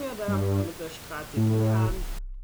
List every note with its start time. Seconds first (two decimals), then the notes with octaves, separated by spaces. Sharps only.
0.28 G2
1.37 A2